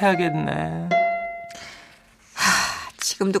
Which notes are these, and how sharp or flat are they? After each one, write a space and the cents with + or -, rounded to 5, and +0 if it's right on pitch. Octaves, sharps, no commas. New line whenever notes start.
F5 +20
F5 -35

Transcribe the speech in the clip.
해야겠네. 지금도